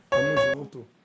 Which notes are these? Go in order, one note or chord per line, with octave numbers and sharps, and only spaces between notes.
C#5
C#5